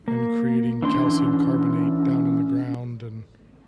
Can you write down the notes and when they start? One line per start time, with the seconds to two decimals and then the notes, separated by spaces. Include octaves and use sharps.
0.08 A#3
0.82 E3 C#4 D4 C6